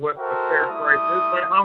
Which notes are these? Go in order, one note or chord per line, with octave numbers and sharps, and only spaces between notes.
F#4 A4 A#4 C5 E5 G5
G3 A3 E4 D#6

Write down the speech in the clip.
what a fair price is by how